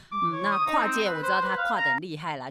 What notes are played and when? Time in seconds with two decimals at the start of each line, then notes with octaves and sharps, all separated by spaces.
0.12 D6
0.32 C#5
0.51 D#6
0.67 D#4
0.80 C4
1.05 B4
1.23 C5
1.42 B4
1.58 F5
1.77 A#5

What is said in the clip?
嗯，那跨界我知道他跨的很厉害啦。